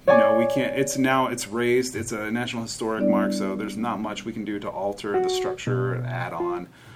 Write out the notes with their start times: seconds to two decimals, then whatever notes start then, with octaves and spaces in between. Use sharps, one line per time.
0.08 C#5 D5 G#5 D6
2.98 G3 B3 D4 E4 A4 D5
5.14 F#4
5.67 B2
6.40 F4